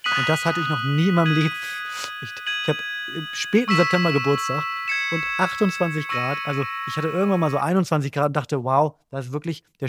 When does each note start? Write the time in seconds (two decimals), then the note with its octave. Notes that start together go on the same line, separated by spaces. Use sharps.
0.04 D#6 F#6 B6 D#7 F#7
1.26 G#6 D#7 F#7
2.46 G#6 D#7 F#7
3.68 C#6 E6 B6 E7
4.88 G#6 C#7 E7
6.09 C#6 E6 A#6 D#7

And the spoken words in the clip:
Und das hatte ich noch nie in meinem Leben. Ich, ich habe im späten September Geburtstag und 28 Grad. Also ich hatte irgendwann mal so 21 Grad und dachte, wow, das ist wirklich der